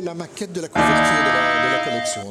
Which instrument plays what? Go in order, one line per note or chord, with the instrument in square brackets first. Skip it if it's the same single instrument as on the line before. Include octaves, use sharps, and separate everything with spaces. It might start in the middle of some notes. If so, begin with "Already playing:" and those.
[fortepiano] D#2 D5 [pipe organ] D#4 E4 [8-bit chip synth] D#5 F5